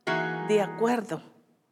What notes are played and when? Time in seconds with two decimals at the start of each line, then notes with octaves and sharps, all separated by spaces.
0.07 E3 A#3 D#4 F#4 G#4